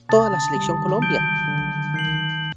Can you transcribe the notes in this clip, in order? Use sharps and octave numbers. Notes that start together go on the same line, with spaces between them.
C3 A5 D#6 A6
D3
G3
D#3
F#3 G6 D7 G7
D3
D#3 G6 C7 F#7